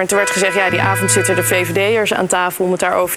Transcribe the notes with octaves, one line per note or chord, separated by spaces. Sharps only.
E4 B4
A2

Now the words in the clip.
En toen werd gezegd, ja, die avond zitten de VVD'ers aan tafel om het daarover